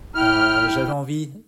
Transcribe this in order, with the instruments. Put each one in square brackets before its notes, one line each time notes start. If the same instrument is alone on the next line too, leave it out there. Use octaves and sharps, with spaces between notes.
[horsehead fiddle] E4 G5 [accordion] F6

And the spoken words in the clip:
Euh, j'avais envie